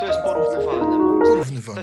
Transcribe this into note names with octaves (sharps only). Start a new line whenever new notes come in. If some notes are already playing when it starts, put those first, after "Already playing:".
Already playing: F5
D#5
D5
A#4
G#4
F4
D#4
F4
F#4
G#4
A#4